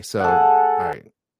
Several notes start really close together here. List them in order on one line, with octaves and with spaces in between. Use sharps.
F#5 A4 G#4